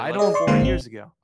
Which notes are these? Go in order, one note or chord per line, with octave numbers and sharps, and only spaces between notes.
G#4 D5 D#5
D5 C6 C#6
D3 G#3 A#3 C5 F5 C6
G#1 C4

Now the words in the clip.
I like don't- four years ago.